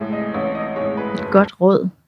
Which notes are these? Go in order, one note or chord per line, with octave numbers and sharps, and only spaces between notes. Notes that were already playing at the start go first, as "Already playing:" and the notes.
Already playing: A1 A2 G#3 E5
D#5
A1 C#5
D#5
A2 G#3 C#5
B4
F#1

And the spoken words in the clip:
et godt råd.